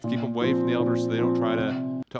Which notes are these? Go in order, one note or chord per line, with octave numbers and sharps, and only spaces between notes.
A#2
F3 C4
A#2
F3 C4
C3